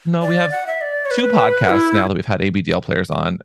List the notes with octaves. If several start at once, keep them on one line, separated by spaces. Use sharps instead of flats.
D5
F#5
E5
D5
C#5
B4
E4